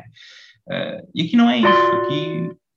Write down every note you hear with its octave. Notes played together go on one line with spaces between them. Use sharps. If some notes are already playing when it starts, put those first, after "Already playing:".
F4 F#4 D5 A#5 C6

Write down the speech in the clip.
Uh, e aqui não é isso. Aqui